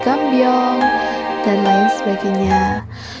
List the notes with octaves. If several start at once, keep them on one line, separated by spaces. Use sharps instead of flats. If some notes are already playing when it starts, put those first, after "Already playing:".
Already playing: A#3 D#4 G4 C5
G#5
G5
B3 G#5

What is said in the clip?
gambyong, dan lain sebagainya.